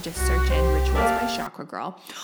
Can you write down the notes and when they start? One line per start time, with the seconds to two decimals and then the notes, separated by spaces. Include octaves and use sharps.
0.16 C2 F#4
0.50 G4 C5
0.95 A#3 A4 D5 E5